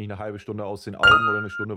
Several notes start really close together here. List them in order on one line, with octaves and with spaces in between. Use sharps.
F6 F7 D#6